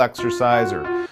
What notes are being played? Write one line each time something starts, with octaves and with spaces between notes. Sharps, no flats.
F4
F#4
F4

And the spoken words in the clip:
exercise or